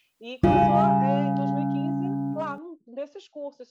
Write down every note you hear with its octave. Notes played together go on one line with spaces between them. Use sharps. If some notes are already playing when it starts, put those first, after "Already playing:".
C#3 G3 F4